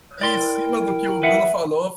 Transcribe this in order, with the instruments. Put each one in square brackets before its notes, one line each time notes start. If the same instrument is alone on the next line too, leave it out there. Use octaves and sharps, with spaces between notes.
[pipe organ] E4 A#4 G5 [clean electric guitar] D5 C6
[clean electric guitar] B4 E5 F#5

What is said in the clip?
em cima do que o Bruno falou,